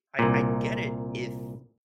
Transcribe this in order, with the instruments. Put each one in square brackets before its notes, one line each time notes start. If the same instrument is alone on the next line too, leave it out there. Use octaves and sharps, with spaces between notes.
[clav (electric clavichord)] C2 A#2